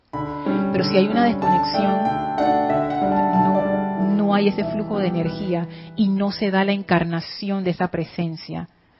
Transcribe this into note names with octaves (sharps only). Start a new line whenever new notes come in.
D3 B5
G3 C#4
D3
G3 C#4
D3 A5
A3 D4 G5
D3 G5
A3 D4 F#5
D3 E5
F#5
G3 D4
A5
D3 A5
D5
G3 D4
E3 A4
G3 B3
E3 E5
G3 B3 G4
E3 B4